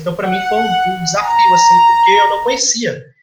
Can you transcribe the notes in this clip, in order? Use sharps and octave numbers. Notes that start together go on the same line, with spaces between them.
F#5
A#5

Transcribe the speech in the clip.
Então, para mim foi um, um, desafio assim, porque eu não conhecia,